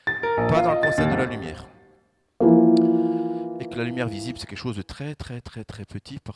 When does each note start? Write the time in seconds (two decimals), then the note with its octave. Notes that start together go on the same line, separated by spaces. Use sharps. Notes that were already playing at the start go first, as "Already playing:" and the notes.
0.07 A6
0.23 A#4
0.37 A#1
0.56 F4
0.69 D#5
0.83 A6
0.98 D#2
1.11 G#1
2.40 E3 F3 A#3